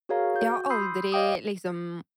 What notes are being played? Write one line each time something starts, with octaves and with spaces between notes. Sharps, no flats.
F#4 G#4 A#4 C#5 F5 A#5
F#4 G6
B5 C6 D#6 E6 G6 C7
C#5 D#5 F5 G5 D6 D#6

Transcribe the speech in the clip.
jeg har aldri liksom